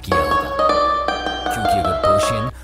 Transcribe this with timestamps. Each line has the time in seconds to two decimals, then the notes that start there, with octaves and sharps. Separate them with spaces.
0.12 C#5
0.31 C#5
0.59 D#5
0.69 D5
1.08 G5
1.26 G5
1.46 F#5
1.65 F5
1.84 E5
2.03 D#5
2.23 C#5